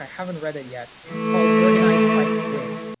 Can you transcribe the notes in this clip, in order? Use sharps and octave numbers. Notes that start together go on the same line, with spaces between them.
E3 A3